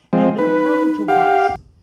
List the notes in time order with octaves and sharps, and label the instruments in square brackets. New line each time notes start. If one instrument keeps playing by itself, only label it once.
[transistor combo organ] F3 G#3 C4
[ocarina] D#4 [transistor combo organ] B4
[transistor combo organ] G4 F5 [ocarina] F#5